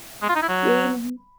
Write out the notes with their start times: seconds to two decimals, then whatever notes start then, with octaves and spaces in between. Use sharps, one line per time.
0.22 G#3
0.29 F4
0.36 D#4
0.42 E4
0.49 F#3